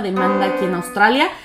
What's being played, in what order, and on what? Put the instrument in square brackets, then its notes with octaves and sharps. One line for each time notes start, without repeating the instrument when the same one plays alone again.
[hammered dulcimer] B3 [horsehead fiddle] C#4 D4 [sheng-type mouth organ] C5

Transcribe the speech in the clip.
demanda aquí en Australia,